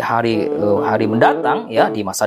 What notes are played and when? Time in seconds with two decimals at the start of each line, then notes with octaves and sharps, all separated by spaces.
0.32 E3
0.45 D3
0.59 E3
0.76 D3
0.87 A2
0.98 G2
1.09 A2
1.21 D3
1.37 E3
1.43 D3
1.76 D3
1.87 A2